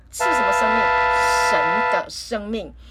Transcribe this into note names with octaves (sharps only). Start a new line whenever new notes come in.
B4 E5 F5 A5